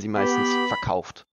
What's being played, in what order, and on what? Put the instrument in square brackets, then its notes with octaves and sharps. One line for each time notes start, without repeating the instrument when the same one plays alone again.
[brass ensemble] B3 [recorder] G4 [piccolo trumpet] B5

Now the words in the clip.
sie meistens verkauft